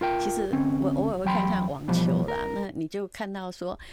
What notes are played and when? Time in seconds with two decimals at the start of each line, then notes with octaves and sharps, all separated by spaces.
0.01 F4 A#4 G5
0.52 D2 C4 C#4
1.24 E2 F#3 G5 B5 C6
1.88 B2 E3 F3 G3
2.28 A#4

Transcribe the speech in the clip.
其实我偶尔会看看网球啦，那你就看到说，